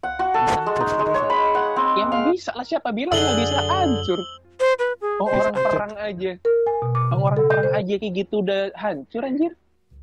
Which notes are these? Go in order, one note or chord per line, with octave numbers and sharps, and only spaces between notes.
F#5
F#4
A4
G#3
D#4
G#3
C#5
B5
F#5
C4
F5
F#2 D3 G#4 F#5 E6 F#7 G7
C5
B4
G#4
C5
C5
A#4
G#5
B2
D6
C#3
A4
G6
C5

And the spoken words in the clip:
Bisa hancur seriusan. Ya emang bisa lah siapa bilang nggak bisa hancur. Oh, Bisa orang hancur. perang aja. Oh, orang perang aja kayak gitu udah hancur anjir.